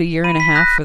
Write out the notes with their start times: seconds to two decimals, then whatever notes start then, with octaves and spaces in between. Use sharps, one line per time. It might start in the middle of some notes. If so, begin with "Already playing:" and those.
0.24 B5 D#7
0.40 B6
0.55 D#6 F#6 A#6